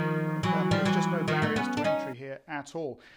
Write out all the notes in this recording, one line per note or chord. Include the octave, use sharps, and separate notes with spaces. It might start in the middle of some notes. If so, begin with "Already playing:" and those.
Already playing: D#3 F3
E3 F#3
F3 G3
E3 F#3
D#3 F3
A3 B3
B3 C#4
D4
C#4 D#4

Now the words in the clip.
I mean, there's just no barriers to entry here at all.